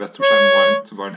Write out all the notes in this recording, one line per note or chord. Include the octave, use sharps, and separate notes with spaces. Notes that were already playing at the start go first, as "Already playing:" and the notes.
C#5